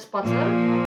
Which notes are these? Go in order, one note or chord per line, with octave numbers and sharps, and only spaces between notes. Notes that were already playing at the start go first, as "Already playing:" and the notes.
A#2 F3 A#3